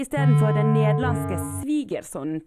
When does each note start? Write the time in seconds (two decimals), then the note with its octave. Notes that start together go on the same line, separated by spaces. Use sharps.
0.17 D3
1.03 F#2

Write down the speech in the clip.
istedenfor den nederlandske svigersønnen